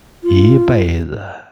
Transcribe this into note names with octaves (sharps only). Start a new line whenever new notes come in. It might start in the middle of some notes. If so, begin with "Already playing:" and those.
F4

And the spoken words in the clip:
一辈子